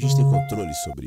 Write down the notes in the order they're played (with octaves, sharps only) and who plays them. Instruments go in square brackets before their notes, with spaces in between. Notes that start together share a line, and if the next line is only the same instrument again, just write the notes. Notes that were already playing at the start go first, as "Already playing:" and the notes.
[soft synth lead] C#3
F5